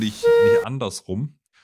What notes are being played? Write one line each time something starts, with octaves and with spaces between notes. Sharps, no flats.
A#4